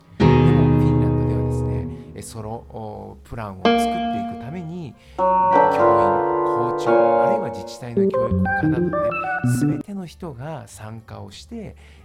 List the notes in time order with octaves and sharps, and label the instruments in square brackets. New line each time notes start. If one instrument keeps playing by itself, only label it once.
[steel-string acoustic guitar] D#2 B2 D#3 D#4 G#4
[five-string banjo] A#3
[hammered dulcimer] F#3
D3 B4 G5 B5
B3 F4 A#4 B4
A#2 C#5 F5 G#5
[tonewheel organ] G3
C5
F#2
G5
D#3
F3
D5
E6
F#5
B2
D3